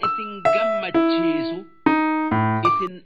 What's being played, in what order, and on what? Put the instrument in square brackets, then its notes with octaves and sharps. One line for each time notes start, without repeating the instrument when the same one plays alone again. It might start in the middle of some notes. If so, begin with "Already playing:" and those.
[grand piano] E6
E5
E4
D#4
A2
D6